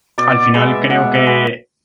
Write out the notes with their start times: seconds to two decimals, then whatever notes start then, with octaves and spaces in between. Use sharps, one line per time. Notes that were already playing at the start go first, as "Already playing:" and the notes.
0.18 B2 D5
0.54 G#3 B3 E5
0.90 B2 F#5
1.15 E5
1.27 G#3 B3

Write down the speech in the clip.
al final creo que